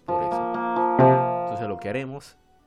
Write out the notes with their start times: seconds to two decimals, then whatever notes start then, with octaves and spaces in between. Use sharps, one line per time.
0.08 F3
0.31 A#3
0.54 A#3
0.76 F3
0.99 C3 F3